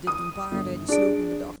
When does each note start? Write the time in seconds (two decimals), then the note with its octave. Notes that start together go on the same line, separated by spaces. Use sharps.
0.07 D#6
0.52 G1
0.88 D4 G#4 D5 D7